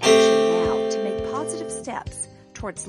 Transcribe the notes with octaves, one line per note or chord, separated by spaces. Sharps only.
A3 C4 G4